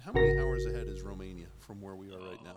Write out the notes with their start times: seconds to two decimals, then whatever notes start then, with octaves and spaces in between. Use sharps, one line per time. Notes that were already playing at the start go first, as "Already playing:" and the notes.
0.14 G#1 C#3 F#4 A#4 A#6